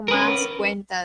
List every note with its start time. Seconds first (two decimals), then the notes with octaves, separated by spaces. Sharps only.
0.08 A#4
0.11 B4
0.14 C#4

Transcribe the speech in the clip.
más cuenta